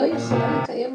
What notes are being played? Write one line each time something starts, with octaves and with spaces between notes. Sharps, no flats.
A#2
C3
D#3